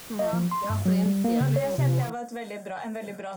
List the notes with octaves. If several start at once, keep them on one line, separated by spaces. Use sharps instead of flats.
D#5
F3
C6
G2
F#3
G3
A#3
C#3
C#5
C3